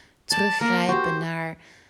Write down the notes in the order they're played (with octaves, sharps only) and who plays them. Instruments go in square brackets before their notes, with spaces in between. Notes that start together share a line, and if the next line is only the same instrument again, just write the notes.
[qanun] D5 [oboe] A5
[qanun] A#3 D5 [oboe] A#4
[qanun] F#4 G4 [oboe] C5